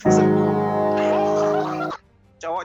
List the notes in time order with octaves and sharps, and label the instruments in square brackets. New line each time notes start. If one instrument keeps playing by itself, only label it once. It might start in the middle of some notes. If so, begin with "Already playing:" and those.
[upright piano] G#2 D#3 F#3 [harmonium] G#3